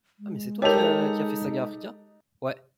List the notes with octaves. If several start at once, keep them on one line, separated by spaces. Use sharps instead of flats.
G#3
D#4 G4 A4 A#4 C#5 F7